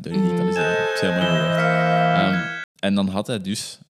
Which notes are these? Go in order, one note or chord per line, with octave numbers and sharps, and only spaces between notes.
A4
C5 D#5 G#5 F#6 G6 E7
E3 E7 G7
A#3 F6 B6 C#7
F#6 G#6